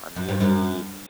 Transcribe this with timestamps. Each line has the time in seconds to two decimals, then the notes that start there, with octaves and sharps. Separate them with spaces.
0.16 F#2
0.29 G2
0.40 F#2